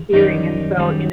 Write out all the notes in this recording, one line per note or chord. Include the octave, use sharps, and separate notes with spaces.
F#2 D#3 G3 D#4
F#2 D#3 G3